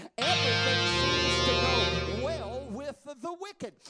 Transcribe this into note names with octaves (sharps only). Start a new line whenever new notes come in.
G#2 D#3 F3
D#2 B2